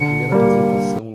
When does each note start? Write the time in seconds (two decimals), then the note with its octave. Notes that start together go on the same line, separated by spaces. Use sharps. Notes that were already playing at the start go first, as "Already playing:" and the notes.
Already playing: D3 C#7
0.32 G3 A#3